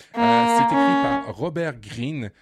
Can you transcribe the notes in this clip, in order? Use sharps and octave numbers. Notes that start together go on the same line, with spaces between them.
A#3
C#4